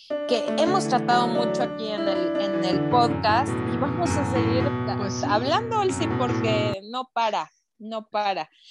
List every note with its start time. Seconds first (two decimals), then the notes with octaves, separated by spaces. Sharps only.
0.10 D4
0.29 D4
0.48 A3
0.66 D3
0.85 E3
1.10 F#3
1.35 D4
1.60 D4
1.97 E4
2.06 D4
2.15 E4
2.35 D4
2.53 E3
2.72 D3
2.91 A2
3.10 F#2
3.29 A2
3.48 B2
3.66 E3
3.85 B2
4.05 F#2
4.10 A2
4.35 A2
4.60 B2
5.89 F#2
6.00 A2
6.10 B2
6.29 A2
6.47 B2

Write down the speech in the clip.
que hemos tratado mucho aquí en el, en el podcast y vamos a seguir pues hablando, sí, pues porque no para, no para.